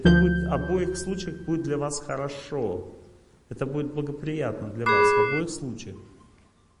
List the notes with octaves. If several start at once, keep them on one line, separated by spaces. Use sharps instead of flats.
D2 F3 G6
G#4 B5 D6 F#6 C7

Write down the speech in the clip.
Это будет, в обоих случаях будет для вас хорошо. Это будет благоприятно для вас в обоих случаях.